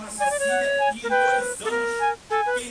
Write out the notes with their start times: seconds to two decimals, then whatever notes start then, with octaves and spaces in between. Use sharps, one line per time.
0.20 D5 G#5
0.26 C#5
0.30 D5
0.39 C#5
0.50 F#5
0.80 G#5
1.04 A#4
1.10 B4 G5
1.65 A4
1.71 A#4
2.01 G#5
2.30 A4 G#5
2.46 B4